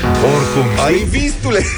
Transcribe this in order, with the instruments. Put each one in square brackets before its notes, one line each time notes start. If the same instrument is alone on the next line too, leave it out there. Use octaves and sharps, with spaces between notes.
[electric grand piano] B2 [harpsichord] G#3 B3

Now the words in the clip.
oricum. Ai vistule!